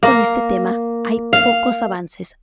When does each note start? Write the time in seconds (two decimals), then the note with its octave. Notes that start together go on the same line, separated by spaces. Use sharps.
0.03 A#3
1.33 F5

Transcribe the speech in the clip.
con este tema hay pocos avances